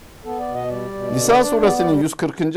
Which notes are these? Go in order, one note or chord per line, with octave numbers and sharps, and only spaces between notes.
B3 A4
D5
B2
D#5
G3 D5
B2
D3
D4
B3 D5
D5
G3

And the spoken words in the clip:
Nisa suresinin 140.